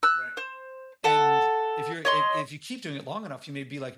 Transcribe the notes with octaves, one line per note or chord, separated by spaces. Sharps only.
E6 F#6
C5
A4 F#5
C#5 D#5 C6